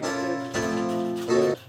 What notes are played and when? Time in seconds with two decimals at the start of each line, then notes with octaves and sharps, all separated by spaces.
0.03 C#4 D4 E4 F4 A4 A#4
0.54 F3 A3 C4 D4 E4 F4
1.28 A#2 D3 D#4 F#4 A4